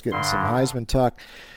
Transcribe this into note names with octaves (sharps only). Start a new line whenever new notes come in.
G2 D3 C6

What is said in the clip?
getting some Heisman talk.